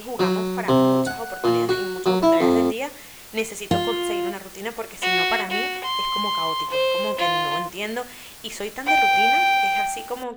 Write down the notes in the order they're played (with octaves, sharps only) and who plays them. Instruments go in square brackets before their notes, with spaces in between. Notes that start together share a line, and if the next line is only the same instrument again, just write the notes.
[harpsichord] F#3
C3
F#5
A#2
F#4
F#3
E4
F2
[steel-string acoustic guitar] F4
[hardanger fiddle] F#4
F#4
C6
C5
F4
[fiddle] G5